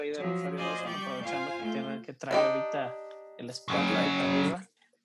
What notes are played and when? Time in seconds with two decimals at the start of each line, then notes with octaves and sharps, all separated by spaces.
0.17 F3 F#3
0.57 F4 C5 D5 D#5 G#5
0.87 G3 G4 D5 C#6 G6
1.22 F4 C5 F5 G#5
1.62 A3 F4 G6
2.31 D4 D#4 G4
3.68 C#3 F#3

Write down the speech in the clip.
ahí de Rosario Dawson, aprovechando que, tiene, que trae ahorita el spotlight, Spotlight. arriba.